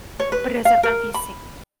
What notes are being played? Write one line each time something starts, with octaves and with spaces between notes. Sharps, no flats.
C#5
B4
F5
A#4
B5